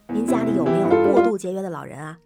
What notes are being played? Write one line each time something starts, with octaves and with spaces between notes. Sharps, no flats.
E2
C3 E4
E2
E3 E4 G4
G2
F4 A4
G3
F4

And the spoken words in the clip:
您家里有没有过度节约的老人啊？